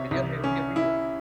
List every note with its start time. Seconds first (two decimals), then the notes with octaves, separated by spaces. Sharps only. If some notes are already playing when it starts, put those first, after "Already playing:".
Already playing: C2 C3 C#5 E5
0.11 C2
0.44 C#4
0.76 E4